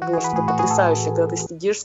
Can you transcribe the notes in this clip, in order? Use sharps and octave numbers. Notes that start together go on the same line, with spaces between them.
E3 F#4
E3 G#4
B4
A2 G#4
A2 F#4
A2 G#4
A4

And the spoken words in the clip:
было что-то потрясающее, когда ты сидишь